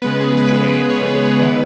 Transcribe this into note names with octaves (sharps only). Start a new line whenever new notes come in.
C#3 G#3 B3 B4
G#4
B4
B4
B4
G#4 C#5
B4
G#4
D#3 B3 B4